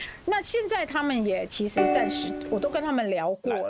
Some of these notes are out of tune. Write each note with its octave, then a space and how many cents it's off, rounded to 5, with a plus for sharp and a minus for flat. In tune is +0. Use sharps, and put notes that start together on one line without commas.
D4 +5 F#4 +10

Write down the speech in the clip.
那现在他们也其实暂时我都跟他们聊过了。